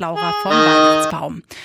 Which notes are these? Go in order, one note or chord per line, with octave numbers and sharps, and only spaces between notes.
G#4
D#3 D#5 D#6